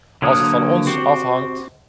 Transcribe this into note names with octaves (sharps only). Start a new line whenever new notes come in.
D3 F#3 A#3 C#5 D#6
C4 F#4 G4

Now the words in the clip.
als het van ons afhangt,